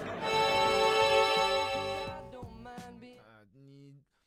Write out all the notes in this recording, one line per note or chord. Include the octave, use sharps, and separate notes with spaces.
G4 A4 C#5 E6